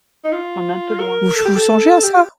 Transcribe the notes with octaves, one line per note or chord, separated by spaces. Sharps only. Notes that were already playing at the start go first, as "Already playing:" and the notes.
D#4
F4
A#4
A4
G4
A4
G4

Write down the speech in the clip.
On est un peu loin. Vous vous songez à ça?